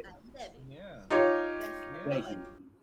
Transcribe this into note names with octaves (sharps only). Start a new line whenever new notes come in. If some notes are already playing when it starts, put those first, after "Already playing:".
D#4 F4 G4 C#5